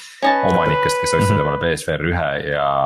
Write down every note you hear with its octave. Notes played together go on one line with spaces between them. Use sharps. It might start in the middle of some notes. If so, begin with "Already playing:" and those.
C#4 B4 D#5 A5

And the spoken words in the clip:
omanikest, kes ostsid -hmm. omale BSVR ühe ja,